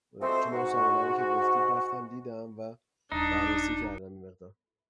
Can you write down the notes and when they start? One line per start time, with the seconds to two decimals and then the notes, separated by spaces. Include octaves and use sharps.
0.20 F3 G#3 A3 C4 F#4 C5
0.51 G#2 F#4
3.12 D#1 D4 D#4